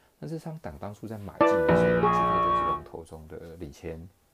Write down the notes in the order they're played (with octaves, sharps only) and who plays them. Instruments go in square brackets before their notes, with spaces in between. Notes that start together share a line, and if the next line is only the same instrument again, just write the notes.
[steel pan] E4 D5 A5 [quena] B4
[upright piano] A#1
[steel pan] G#4 [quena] C#6